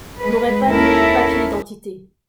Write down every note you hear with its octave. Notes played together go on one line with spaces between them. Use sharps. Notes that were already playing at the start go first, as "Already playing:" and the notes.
G#3 B4
D#2 C#4 E4 A4 A#4 E5